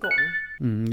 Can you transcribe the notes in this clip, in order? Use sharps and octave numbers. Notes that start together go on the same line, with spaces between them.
F#6
C#7
A6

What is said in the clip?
gång. Mm,